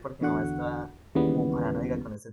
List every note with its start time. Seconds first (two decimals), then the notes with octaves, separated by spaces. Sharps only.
0.21 E2 D3 F#4 F#5
1.15 D#2 C#3 E3 G3 B3